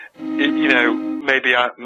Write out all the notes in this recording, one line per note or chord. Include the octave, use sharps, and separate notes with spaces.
C4 D#4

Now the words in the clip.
y- you know, maybe I,